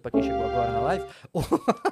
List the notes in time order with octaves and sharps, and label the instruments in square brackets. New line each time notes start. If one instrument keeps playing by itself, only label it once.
[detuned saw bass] C#2 [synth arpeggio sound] A3 C#4 [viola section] G4 F5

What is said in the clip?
para quem chegou agora na live,